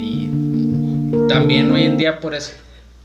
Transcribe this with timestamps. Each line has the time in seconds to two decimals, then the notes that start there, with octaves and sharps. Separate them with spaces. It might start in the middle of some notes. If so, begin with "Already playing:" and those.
Already playing: A#3 A4
0.13 D3
0.33 D3
0.54 A#3
0.74 D3
0.94 D3
1.13 A#3 A#4
1.34 D3
1.41 A4
1.54 A#3
1.68 C4
1.75 D3